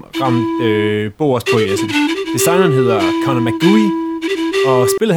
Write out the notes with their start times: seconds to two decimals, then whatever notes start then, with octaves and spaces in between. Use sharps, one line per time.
0.14 E4
0.24 E4
1.47 G4
1.57 A4
1.67 G4
1.77 E4
1.88 E4
1.92 D4
2.08 E4
2.16 G4
2.25 E4
2.38 G4
2.99 E4
3.60 E4
4.22 E4
4.29 G4
4.36 E4
4.52 G4